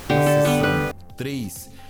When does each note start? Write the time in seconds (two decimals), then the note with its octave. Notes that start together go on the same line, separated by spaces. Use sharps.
0.10 D3 G4
0.26 A4
0.45 G3 B3 B4
0.63 B4